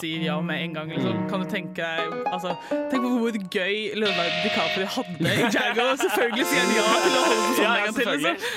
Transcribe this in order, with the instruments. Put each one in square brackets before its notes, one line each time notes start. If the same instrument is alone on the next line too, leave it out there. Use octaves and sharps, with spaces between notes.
[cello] F3
D#3 F#3
[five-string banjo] G#4
B3
G#5
A#5
D4
F#4
[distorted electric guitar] G#3 F#4 [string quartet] D#5 F5
[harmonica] F4 A4 C5